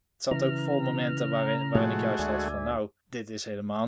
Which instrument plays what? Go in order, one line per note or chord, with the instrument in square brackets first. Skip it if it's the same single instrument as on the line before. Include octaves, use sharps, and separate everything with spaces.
[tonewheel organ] C#3 A#5 F6 [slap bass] E3
[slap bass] A2 C3 F3 [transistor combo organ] G#3 A3 F#4
[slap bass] D2 [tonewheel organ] D5 E5 G#5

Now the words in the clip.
Het zat ook vol momenten waarin, waarin ik juist had van nou, dit is helemaal